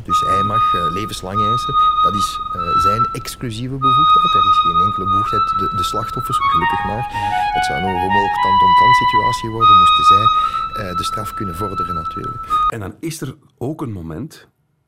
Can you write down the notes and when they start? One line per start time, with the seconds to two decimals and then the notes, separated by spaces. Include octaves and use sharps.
0.10 D#6
0.51 D#6
1.34 D#6
2.57 E6
3.82 D#6
5.06 D#6
5.26 E6
5.48 E6
6.30 D#6
6.40 C#6
6.51 D#6
6.61 A#5
6.71 G#5
7.13 A#5
7.21 G#5
7.31 F#5
7.40 G#5
7.54 F#5
7.86 A#5
7.94 G#5
8.09 A#5
8.22 G#5
8.36 B5
9.60 D#6
10.43 E6
11.25 E6
12.50 D#6